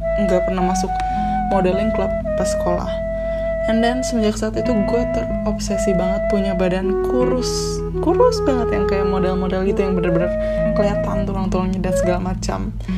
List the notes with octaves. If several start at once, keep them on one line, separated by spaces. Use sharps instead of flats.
E5
F#5
F#5
E5
E5
D#5
E5
E5
E5
F#4
G#4
F#4
F#4
A4
G#4
A3
G#4
A4
C#5
D#5
C#5
E5